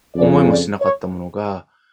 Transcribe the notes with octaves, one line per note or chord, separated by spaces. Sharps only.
F2 C#3 F3 D5
D5
C#5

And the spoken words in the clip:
思いもしなかったものが